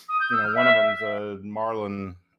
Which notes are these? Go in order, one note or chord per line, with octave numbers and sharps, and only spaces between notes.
D#6
G6
E6
F6
E5